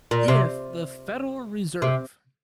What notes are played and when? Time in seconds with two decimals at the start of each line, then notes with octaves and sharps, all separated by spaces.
0.11 A#2
0.28 C3
1.82 C3